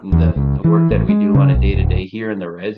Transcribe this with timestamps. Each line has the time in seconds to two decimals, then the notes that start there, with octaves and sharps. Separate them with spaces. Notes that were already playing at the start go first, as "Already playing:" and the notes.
0.12 E2
0.36 C#2
0.64 E3
0.91 A1
1.09 G#3
1.35 C#3
1.54 B1
1.74 D1